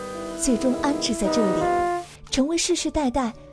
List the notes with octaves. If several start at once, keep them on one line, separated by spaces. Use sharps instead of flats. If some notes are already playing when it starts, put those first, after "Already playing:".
Already playing: D#3 G3 B3
E4
C3 D#3 G#3 B3
C3 D#3 G3 B3 D#4
F4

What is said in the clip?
最终安置在这里，成为世世代代